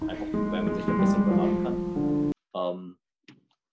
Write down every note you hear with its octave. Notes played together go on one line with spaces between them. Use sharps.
D#4
G#3
G#3
G#3
G3
F3
D3